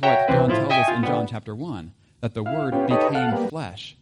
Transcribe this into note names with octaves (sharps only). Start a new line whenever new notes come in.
F#4 C#5 E5 G5 A#5
D2 C3 E3 C4 B4
A2 F3 E4 F4
D#5 E5 G5 G#5 C#6
F4
D3 G3 B3
E4 F5
B3 C#4 F4 G4
D#4 G4 A4 B4 C#5 D#5
A4 F5 F#5
G3 A#3 B3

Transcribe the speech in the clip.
what John tells us in John chapter 1 that the Word became flesh